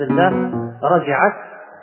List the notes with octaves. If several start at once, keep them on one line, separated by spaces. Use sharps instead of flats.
C#3
F#3 B3
A#2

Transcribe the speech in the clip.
الله رجعت